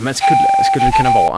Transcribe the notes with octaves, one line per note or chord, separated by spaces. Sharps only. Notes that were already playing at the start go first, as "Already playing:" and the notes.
G5
G5
A5
G5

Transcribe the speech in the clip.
men skulle, skulle det kunna vara